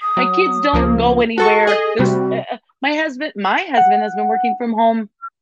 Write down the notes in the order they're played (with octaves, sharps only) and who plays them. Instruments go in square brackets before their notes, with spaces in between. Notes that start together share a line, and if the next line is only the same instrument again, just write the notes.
[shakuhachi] D#6
[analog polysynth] F#3
C#2 F3 A#3
[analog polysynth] F#4 A4 C#6 [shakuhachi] A5
[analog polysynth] G#4 D#5 [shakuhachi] A4
[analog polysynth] C3 G3 [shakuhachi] F#4
[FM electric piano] F#5